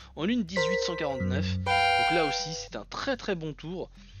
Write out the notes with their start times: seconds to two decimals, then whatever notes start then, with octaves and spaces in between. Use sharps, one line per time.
0.56 A#4 C5 B6
1.20 F#2
1.66 B4 F5 G5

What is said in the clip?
en une 1849. Donc là aussi, c'est un très très bon tour